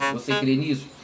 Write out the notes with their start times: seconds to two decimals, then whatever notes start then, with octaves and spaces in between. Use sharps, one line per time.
0.01 C#3
0.30 G#3